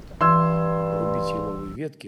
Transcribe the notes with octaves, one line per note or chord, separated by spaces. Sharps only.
G2 E3 C6 E6 G#6